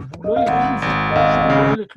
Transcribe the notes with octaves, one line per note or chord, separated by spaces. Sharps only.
D#5
F5
G#1 F#5
G#1
D#5
G#1 F5
F5
D#5
C#3